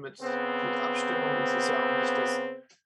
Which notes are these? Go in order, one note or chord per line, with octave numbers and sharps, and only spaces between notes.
C#3 B3 C4